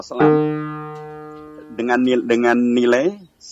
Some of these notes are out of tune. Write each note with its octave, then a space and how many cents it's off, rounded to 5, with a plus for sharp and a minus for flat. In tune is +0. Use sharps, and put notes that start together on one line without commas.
D#3 -40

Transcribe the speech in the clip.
selam dengan nil dengan nilai